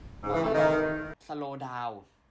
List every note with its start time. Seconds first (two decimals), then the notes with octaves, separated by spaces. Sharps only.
0.23 G#2
0.33 E3
0.43 A3
0.53 D#3